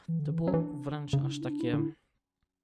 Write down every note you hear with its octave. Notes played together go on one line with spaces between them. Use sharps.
E3
D3
E3
F#3 C#4
E3 D4
C#3 D4
E4
D4
E4
D4
E4
D4
D3
E4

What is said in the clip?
To było wręcz aż takie